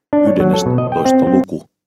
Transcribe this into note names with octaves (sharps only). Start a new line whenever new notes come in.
D4
C#5
F#3
A4
B2
D#5
G5
C4
C4